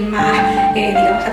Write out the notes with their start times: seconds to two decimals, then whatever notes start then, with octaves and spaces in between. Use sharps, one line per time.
0.19 G2 D3 A3 G5
0.38 G5
0.57 G5
0.95 F5